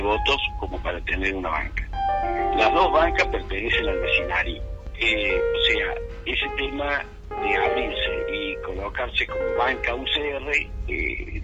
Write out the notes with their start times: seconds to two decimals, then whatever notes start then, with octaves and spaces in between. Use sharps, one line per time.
0.14 G#5
1.93 G5
2.09 D5
2.23 F4
2.38 G4
2.47 F4
2.55 G4
3.73 A#4
3.88 C5
4.03 D5
4.18 D5
5.07 C5
5.30 A#4
6.42 G#4
7.31 G#4
7.37 G4
7.42 G#4
7.53 A#4
7.65 D5
7.75 D#5
7.91 C5
8.05 A#4
9.29 C5
9.40 A#4
9.56 G#4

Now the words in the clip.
votos como para tener una banca. Las dos bancas pertenecen al vecinalismo. Eh, o sea, ese tema de abrirse y colocarse como banca UCR eh,